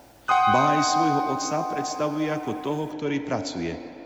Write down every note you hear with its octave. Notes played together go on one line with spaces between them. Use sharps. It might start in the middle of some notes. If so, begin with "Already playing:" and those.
F#5 G5 C6 D#6 F#6